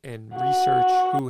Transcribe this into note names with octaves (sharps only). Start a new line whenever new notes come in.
F#4